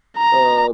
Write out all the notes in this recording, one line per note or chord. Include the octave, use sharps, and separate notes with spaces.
A#5